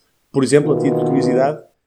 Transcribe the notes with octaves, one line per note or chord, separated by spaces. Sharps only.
B2 D#3 E3 A#3 B3 F4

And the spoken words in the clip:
Por exemplo, a título de curiosidade,